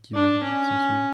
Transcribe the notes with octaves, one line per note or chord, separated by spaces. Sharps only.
D4
C#4